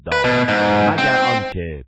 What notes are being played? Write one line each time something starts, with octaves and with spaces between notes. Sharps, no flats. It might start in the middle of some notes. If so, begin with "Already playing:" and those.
B4
B2
G#2
C4